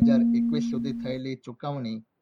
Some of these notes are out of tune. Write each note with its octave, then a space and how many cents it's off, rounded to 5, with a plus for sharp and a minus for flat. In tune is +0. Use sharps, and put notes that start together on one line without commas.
A#3 +10